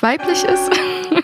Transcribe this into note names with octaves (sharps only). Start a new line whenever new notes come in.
C#4 D4 F#4 G5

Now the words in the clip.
weiblich ist.